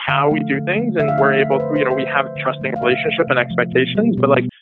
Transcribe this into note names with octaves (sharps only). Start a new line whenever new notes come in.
D3 F5
F3 A3
D3
F3 A3
D3 E5
F5
A3 E5
D3
B4
C5
A3
C5
D3 E5
F3 A3
D3
F3 A3
F5
C3 E5
F3 A3
C3
F3 A3
B2
G3
B2